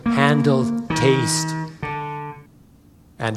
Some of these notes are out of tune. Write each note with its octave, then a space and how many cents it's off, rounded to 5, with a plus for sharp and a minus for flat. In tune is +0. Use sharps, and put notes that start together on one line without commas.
A#3 -5
D#3 +40
D3 +0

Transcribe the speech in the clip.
handle, taste. And